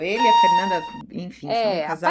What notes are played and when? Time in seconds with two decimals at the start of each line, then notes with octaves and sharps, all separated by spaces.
0.16 A#5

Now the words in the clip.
Ele e a Fernanda, enfim, é, são um casal...